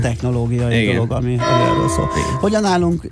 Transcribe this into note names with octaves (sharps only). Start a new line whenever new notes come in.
C3 E4 D#5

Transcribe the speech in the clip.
technológiai Igen. dolog, ami, ami erről szól. Igen. Hogyan állunk